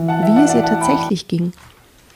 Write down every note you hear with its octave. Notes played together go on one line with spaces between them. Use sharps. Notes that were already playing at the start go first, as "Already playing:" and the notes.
Already playing: E3
F#5 A5
E5 G5
D5 F#5
E5
D5 F#5
F#5 A5
G5 B5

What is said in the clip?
wie es ihr tatsächlich ging.